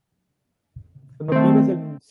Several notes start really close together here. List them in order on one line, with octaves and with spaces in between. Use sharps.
D#3 C4 A3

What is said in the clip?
cuando vives el,